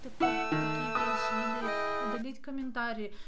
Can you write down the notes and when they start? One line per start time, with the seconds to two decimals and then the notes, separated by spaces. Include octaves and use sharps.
0.20 A3 E4 F#5 E6
0.52 D#3
0.95 B4 E5 A5 D#6
1.62 E4 G#4 D#5 G5